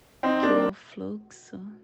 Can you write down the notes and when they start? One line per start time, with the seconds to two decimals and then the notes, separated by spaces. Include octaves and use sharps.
0.23 C4 D#4
0.43 A#3 D4